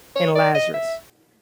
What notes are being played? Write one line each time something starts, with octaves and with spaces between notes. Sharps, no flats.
C#5
D5
D#5
E5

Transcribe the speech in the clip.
and Lazarus.